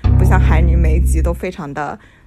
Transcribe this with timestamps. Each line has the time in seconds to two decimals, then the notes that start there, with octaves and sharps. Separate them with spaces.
0.04 G1 C2